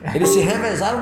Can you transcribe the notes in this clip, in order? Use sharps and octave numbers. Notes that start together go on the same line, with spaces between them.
D4 G4 A#4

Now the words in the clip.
Eles se revezaram